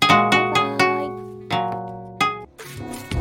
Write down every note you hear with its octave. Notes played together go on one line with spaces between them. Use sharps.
G#4
A#2 G#3 F#4
F#4
G#4
F#4
A#2 F#3
G#4